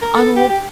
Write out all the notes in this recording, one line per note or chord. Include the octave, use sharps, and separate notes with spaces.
A#4
A4
G4
G4